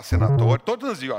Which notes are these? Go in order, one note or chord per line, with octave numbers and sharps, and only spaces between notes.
F2
A2
C#3
A#2